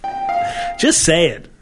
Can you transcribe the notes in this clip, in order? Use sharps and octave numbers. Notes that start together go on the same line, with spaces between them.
G5
F5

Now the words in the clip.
Just say it.